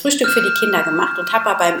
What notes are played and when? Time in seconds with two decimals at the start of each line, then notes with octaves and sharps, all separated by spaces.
0.24 F6 G6 E7